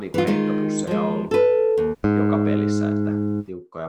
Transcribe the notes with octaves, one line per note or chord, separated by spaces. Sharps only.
E3 F4
D#3 G#3 D#4 F4
F3 G#3
A4 B4
D#2
G#2